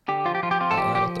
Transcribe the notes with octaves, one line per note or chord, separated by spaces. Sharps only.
D3 G4
F3 F4
G4
F3 F4
G4
C4 F4
A4
F3 G4
F3 G4